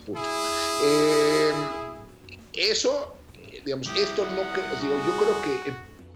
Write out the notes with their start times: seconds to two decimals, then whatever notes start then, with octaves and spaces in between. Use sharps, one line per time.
0.15 E4 G#4
3.87 G3 E4 G4 D#6
4.23 F#5
4.81 F#4 G#4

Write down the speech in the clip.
Punto. Eh, eso, eh, digamos, esto no digo, yo creo que